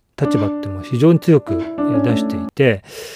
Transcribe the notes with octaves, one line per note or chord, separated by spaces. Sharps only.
D4
E4
E4
D4
C#4
A3